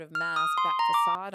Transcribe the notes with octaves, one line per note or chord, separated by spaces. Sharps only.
F6
D#6
C6
A#5
D6